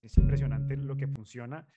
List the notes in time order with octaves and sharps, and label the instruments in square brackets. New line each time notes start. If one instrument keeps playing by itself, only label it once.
[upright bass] C#3